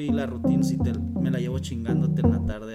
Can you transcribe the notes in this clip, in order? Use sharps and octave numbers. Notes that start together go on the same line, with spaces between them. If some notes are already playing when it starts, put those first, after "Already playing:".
F2 A#3
D#3 F#3 C4
F2 A#3
D#3 F#3
F2
D#3 F#3
F2 A#3